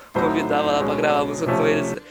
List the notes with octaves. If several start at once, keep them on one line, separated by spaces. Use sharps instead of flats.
A2 F#3 A3 C4 D#4 C5
B2 G#3 C#4
C3 F3 A3 C#4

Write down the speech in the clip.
convidava lá pra gravar música com eles.